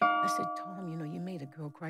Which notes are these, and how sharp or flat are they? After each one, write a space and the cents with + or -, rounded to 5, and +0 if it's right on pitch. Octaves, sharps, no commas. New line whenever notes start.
D#4 +0 F5 +25 D6 -30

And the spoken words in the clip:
I said, Tom, you know, you made a girl cry.